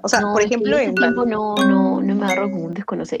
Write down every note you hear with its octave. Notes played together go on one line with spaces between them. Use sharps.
F#6 G6
G4 F#6
G3 C4 C#5 C#6 G6
C#5 C7 C#7